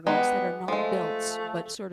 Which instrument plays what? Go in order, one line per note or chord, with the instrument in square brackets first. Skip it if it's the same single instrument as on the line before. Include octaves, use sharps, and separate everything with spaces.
[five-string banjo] G3 G#3 D#4 [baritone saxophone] B3
[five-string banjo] F3 G#3 [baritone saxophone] A3